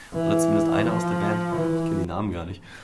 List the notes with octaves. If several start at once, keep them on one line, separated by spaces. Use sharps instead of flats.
E3
F3
E3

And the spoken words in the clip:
oder zumindest einer aus der Band, ich kenne die Namen gar nicht.